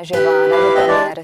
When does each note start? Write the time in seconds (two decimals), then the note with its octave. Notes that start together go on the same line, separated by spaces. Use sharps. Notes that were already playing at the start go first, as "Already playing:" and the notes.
0.13 G4 B4
0.52 E4 F5 D6
0.75 C4 D#5 E5
0.88 G#3 D4 D5